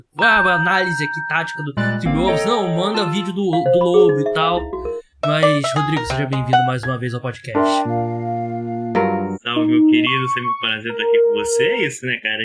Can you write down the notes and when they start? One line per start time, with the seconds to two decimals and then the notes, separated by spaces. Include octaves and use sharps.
0.19 A#5 G6
1.77 A#2 G3 G#3 D5 F#6 A6
2.05 A1 A#3 C4 F5
2.26 A4 C#5 D#5 G5 A#5
2.94 F4 A5 E6
3.53 F5
3.66 C5
3.81 B5
3.94 G#4
4.09 D#4
4.26 E5
4.42 F5
4.57 E4
4.73 F#4
4.85 A#4
5.23 E5
5.43 D5
5.64 E5
5.76 G#4
5.97 A#4
6.10 C3
6.33 G#3
6.53 F#5
6.83 G#6
7.55 D4 A#4 E5 G5 C6
7.85 A#2 F5
8.95 G2 F#3 F4 A#4
9.56 D#4
10.07 C#6
10.89 A#4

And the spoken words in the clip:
ah, análise aqui tática do Timberwolves. Não, manda vídeo do, do Lobo e tal. Mas, Rodrigo, seja bem-vindo mais uma vez ao podcast. Salve, meu querido, sempre um prazer estar aqui com você. É isso, né, cara?